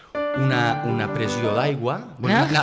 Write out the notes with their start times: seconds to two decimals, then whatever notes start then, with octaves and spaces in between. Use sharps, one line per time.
0.15 D4 D5
0.34 D4
0.52 D3
0.71 D3 G5
0.89 G3
1.08 D4
1.25 B3
1.44 D#4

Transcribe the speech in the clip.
una, una pressió d'aigua, bueno, Ah.